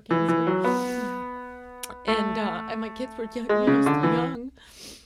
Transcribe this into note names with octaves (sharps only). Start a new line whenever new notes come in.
E3
E3
F#3
B3
A3
G#3
C#3
D3
E3